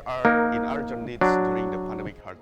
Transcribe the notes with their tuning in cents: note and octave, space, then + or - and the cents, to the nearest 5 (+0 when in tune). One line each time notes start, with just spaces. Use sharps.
A#3 +10 D#4 +0 A#4 -10
F#3 +0 D4 +0